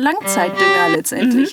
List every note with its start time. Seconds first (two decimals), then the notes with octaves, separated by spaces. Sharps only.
0.21 G3
0.56 G4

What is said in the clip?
Langzeitdünger letztendlich